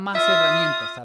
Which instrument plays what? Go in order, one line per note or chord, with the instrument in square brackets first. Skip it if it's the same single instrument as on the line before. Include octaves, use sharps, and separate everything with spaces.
[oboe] F4 [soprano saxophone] E5 [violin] D#6